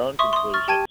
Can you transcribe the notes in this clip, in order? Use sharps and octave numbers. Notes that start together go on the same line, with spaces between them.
E5 C6 C#6 D#6
C6 D#6
C#6 F6 A6
G4 G5 A5 G#6 D#7